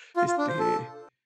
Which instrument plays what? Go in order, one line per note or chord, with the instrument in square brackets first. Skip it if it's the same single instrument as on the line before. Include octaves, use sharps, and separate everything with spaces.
[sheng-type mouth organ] F4
F4
D4
C5
A4